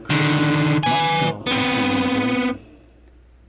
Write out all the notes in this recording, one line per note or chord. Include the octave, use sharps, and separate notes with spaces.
D3 D#3
B4 G#5
B3 C4